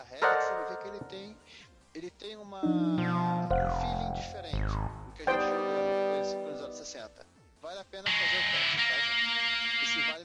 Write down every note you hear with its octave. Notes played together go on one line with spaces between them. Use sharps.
A4 A#4 C5 D5 D#5 F#5
F3 D4 D#4
B2 F3
F1 C5 F5 F#5
G#1
D#3 G3 B3 C5 D5 G5
F#3 G#3
D3 E4
A#3